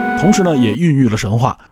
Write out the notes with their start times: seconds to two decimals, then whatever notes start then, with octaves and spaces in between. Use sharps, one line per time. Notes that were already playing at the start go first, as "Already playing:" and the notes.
Already playing: F#3 G#3 A#3 B3 F#5
0.54 B3
0.58 C#4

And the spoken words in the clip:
同时呢也孕育了神话。